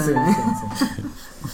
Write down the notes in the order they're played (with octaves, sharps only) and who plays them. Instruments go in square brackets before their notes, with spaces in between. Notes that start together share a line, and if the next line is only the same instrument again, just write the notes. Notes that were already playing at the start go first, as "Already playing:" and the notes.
[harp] A5